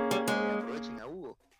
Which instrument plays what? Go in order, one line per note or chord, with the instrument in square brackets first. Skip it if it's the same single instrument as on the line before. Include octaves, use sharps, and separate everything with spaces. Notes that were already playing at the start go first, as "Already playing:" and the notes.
Already playing: [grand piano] A#3 C#4 G#4
[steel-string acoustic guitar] G3
G#3